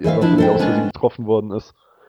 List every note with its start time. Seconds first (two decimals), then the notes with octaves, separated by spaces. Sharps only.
0.04 E3 C5 E5 F5
0.21 F3 D4 E4
0.38 A4 C5 G5
0.59 G#3 B3 C#4 D4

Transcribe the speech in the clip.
ja dann von ihr aus Versehen getroffen worden ist.